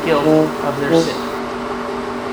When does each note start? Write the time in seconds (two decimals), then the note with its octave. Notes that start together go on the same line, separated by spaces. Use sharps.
0.24 D#3
0.90 E3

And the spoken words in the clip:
guilt of their sin.